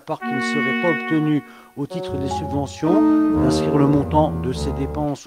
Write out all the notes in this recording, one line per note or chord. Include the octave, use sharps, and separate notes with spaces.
A#3 F#4
F#3
F2 G#2
G#5
A3 D#4
D#2
E2
D2